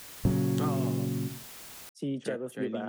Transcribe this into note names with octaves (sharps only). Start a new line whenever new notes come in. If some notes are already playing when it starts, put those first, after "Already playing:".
A#2 C#3 F#3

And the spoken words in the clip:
Oo. si Char- Charuth, di ba?